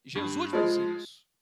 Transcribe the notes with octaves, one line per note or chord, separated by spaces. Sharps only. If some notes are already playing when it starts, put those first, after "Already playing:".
G2
F3 G#3